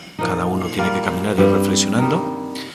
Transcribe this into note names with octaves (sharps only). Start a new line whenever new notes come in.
A#2 F3 A#3 D#4
G3 A#3 F4 A#4
G2 G3 C4
G3 D#4 A#4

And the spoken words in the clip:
cada uno tiene que caminar y ir reflexionando,